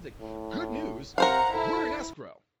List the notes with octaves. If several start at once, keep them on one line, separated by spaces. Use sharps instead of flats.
A2
C3 A#4 C5 F5 F#5 A#5
E4 A4